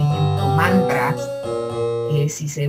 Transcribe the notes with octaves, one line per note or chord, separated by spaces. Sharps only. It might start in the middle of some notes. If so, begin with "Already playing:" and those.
Already playing: D3
G2
G3
B2
C#4
C#4
A#2
A#2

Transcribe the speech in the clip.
ejemplo, mantras, eh, si se